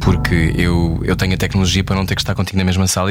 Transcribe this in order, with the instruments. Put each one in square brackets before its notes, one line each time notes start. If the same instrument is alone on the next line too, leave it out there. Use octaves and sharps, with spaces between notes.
[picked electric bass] G1 D2 B2 D3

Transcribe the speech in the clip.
Porque eu, eu tenho a tecnologia para não ter que estar contigo na mesma sala